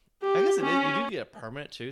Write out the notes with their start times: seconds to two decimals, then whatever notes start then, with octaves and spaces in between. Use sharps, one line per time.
0.22 G4
0.61 C#4